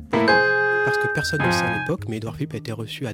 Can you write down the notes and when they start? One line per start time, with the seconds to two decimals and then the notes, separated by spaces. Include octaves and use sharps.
0.13 A2 A#3 E4
0.28 G#4 C5 G#5 G6
1.40 F2 F3 G#5